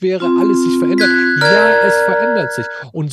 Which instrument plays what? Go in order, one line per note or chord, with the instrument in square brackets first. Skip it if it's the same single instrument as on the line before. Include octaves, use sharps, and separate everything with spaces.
[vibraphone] C4 F4
[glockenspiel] F#6 G#6 B6
[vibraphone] A#4 D5 A#5 [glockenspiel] F6 G#6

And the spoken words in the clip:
wäre, alles sich verändert. Ja, es verändert sich. Und